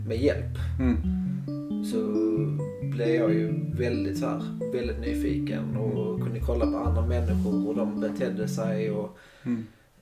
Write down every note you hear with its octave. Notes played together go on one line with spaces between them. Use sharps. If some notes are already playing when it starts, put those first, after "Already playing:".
Already playing: G#2
E2
B2
E2
D2
F#3
C#3
D4
G#3
B3
E4
D3
B4
C#3
E4
E3
D3
F#2
D4
E3
A3
B4
C#2
D4
C#3
A3
B2
F#3
B2
C#2
D4
E2
E2
F#3
D4
G#3
D4
F#3
C#3
F#3
F#3